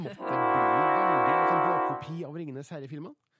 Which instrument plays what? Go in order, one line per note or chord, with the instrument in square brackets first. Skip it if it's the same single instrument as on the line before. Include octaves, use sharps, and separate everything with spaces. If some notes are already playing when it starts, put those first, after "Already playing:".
[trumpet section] A#3 C4 D4 E4 F#4